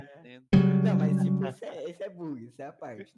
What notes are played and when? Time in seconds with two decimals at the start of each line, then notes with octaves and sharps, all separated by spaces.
0.53 C#3 F#3 G3